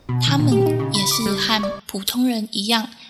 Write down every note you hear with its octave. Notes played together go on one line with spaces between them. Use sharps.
B2
D#3
A#2
G4
D#4
C#3
B5
D6
G3
G#6
C#6
D5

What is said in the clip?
他们也是和普通人一样，